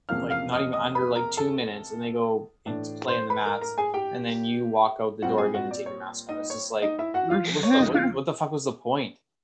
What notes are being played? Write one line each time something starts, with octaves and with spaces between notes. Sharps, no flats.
E2 C3 F3 A#3 C#4 F5 F6
F5 F6
D#5 D#6
D#5 D#6
B4 B5
A#4 A#5
A4 A5
A2 E3 A3 D4
C5 C6
B4 B5
A#4 A#5
A#4 A#5
G#4 G#5
G4 G5
A#2 G3 C4 F4 F#4 F#5
G#4 G#5
F#4 F#5
D5
C#5
D#4 D#5
C#5
D#4 D#5
E4 E5
F#4 F#5
F4 F5
C#5
E2 C#3 F3 D#4 D#5
F4 F5